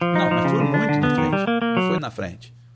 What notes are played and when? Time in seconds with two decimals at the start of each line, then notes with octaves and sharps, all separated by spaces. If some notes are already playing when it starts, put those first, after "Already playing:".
0.01 F3
0.15 D#4
0.31 F3
0.45 C#3
0.60 D3
0.74 D4
0.89 D3
1.03 B3
1.18 D#3
1.33 G3
1.47 A#3
1.62 A#3
1.77 F#3